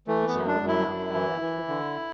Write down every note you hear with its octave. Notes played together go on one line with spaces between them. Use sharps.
E3 A3
B3
F#2
D4
F#2
E4
F#2
E3
E3
D3